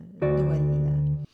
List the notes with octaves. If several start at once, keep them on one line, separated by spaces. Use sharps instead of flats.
D2 F#4 D5